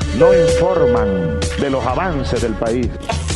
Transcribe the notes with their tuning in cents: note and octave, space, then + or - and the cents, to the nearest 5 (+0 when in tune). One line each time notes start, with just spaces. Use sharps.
B4 +25
B4 -10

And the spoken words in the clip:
no informan de los avances del país.